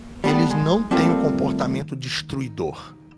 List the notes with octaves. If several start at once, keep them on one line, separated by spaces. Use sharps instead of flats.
G3 A3 B3 F#5
G#3
G3 A3 A#3 C4 F4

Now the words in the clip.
eles não têm o comportamento destruidor.